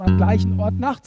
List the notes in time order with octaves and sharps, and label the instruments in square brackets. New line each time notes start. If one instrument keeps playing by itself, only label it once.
[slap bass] F#2